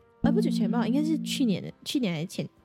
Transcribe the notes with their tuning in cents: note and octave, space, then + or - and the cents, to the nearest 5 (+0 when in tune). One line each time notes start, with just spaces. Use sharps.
F3 +0 A#3 -20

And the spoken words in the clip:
呃不久前吧，应该是去年的，去年还是前